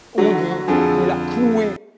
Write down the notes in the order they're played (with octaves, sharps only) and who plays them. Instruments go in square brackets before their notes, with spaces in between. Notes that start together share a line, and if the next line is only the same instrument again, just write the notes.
[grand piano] D3 F#3 A3 [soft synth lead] F#4
[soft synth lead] F#4
F#4
[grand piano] F2 D3 F3 [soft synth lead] G#4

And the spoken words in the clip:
On dit qu'il a cloué